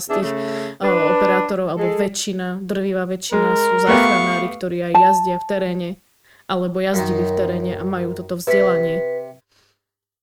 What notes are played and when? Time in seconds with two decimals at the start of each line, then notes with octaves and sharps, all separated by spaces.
0.09 E2 D4 G#4 E5
0.22 C#3 A3
0.83 D4 B4
1.77 G#3 A4
3.32 G#3 A#4
3.88 A3 B3 G4 F5 C#6
4.94 A5
6.94 F#2 D#3
8.47 C3 B4 B6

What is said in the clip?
z tých o, operátorov, alebo väčšina, drvivá väčšina sú záchranári, ktorí aj jazdia v teréne, alebo jazdili v teréne a majú toto vzdelanie.